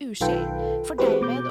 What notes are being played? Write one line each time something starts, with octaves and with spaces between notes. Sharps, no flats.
B1 D#3 F4 A4 B4 G5
E3 G#3 C4 F#4 G4 B4
B2 D6 G6